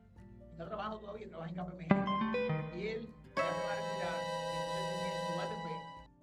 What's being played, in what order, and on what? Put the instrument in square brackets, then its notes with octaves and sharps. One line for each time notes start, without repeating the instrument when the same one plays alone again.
[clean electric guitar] G3
C6
A3
B4
D#3
[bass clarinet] E3 [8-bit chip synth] C5 D#5 [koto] C#5 E5 [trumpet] B5